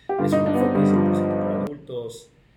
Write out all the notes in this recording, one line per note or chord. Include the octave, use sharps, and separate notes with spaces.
G4
G2 D3 F4
D#4
D4
B3
C4
G2 D3 G3
F3